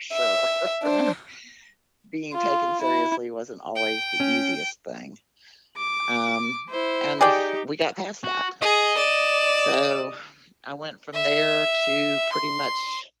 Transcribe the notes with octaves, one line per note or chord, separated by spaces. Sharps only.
E5
D4 C5
F4
E4
G5
C#4
D6
E4 C5
D#4 G4 G#4 D5 G5
F#4
G#4 D#5
D5 E7
E5
C6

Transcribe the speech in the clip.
sure. being taken seriously wasn't always the easiest thing. Um, and we got past that. So I went from there to pretty much